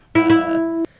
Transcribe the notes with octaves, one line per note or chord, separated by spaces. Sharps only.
E4
E4